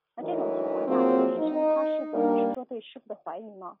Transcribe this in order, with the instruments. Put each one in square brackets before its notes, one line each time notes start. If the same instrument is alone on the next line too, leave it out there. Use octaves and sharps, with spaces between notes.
[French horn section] D2 E3 F#3 D#4 A#4
F3 F#3 A#3 C4 G#4
D#4
G3 A#3 D4 A#4